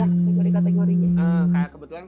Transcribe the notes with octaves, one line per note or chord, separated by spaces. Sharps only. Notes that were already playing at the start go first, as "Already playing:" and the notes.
Already playing: F3